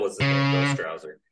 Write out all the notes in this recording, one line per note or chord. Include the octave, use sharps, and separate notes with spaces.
C#3